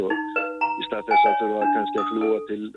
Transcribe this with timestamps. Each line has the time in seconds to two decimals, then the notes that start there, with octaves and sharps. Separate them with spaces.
0.10 D#4
0.36 B4
0.61 A#5
1.11 G#5
1.26 C#5
1.61 D4
1.98 D#6
2.21 A4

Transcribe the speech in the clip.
og í stað þess að þurfa kannski að fljúa til